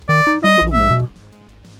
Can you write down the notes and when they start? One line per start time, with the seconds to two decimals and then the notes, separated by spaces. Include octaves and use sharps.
0.09 D#3 D5
0.27 D#4
0.44 G3 D#5
0.61 A#1
0.73 E5
0.91 B2